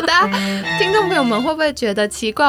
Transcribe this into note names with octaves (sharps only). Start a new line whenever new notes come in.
G3
E3 A5 A#6
F5